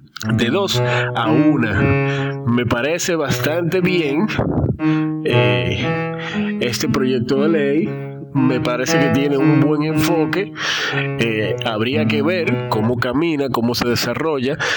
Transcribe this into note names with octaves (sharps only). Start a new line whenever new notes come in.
A2
B2
D#3
C#3
B2
D#3
D#3
B2
E3
G#3
A3
G#3
C#3
D#3
E3
D#3
D#3
C#3
B2
A2
B2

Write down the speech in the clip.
de dos a una. Me parece bastante bien eh, este proyecto de ley. Me parece que tiene un buen enfoque. Eh, habría que ver cómo camina, cómo se desarrolla